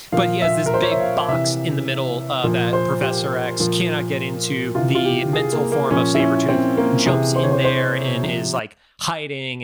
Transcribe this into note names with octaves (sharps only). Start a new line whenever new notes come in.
A#2 F3 F5
E5
A#4
C5
C#5
E5
F5
C3 E3 E5
A#2 F3
C5
G4
A#2 F3
C3 E3 F4
F4
G4
G#4
A#3
A#3
A#2 F3 C#4
E4
C#4
C4
A#3
C3 E3 G#4
C5
C#5
C5
C5
C3 F3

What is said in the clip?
But he has this big box in the middle uh, that Professor X cannot get into the mental form of Sabretooth, jumps in there and is like hiding.